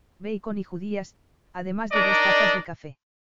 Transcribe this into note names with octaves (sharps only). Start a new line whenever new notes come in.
D4 D#4 A#4 D5 D#5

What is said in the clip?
bacon y judías, además de dos tazas de café.